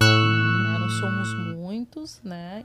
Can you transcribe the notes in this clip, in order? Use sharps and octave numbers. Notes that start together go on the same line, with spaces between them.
A2 C#6 E6 F#6